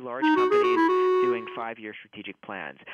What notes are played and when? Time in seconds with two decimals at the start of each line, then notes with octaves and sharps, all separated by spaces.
0.22 D#4
0.36 F#4
0.51 G#4
0.64 F#4
0.76 E4
0.89 F#4